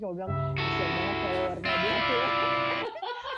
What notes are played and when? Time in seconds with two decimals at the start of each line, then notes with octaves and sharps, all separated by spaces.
0.27 C#2 G2 E5
0.58 E4 F#4 A4
1.65 C4 E4 F4 E5
2.00 D5 D7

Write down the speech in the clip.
cuma bilang kasihan banget followernya dia tuh